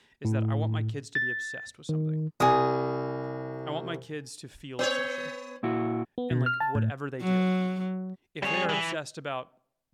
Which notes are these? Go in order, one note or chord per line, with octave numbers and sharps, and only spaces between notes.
A2
A6
D#3
C2 G#5 D#6
B3 C#5
A#2 E4 F#4
B3
B2
F6
A5
A2
F#3
F2 G3 G#4 C#5
E3